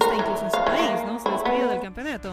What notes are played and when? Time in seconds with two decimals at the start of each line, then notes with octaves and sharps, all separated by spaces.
0.01 A#4
0.19 E3
0.53 F5
0.67 E3
0.79 A#3
1.26 E4
1.45 B3